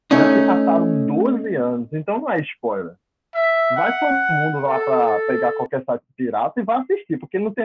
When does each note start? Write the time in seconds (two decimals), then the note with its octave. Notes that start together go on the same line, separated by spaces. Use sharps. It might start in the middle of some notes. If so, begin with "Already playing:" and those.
0.11 A3 C#4 D#4
3.34 E5
3.76 F#5
4.67 A4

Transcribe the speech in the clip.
Já se passaram 12 anos, então não é spoiler. Vai todo mundo lá para pegar qualquer site pirata e vai assistir, porque não tem